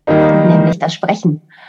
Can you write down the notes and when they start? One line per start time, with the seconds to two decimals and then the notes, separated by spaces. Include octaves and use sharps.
0.07 D#3 G3 A#3 D#4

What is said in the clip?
mhm. nämlich das Sprechen.